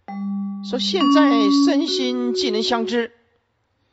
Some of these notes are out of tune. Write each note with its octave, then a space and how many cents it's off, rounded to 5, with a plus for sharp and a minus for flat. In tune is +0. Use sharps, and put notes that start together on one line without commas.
G3 +25
C#4 +30
F#4 +0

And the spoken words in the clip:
说现在身心既能相知。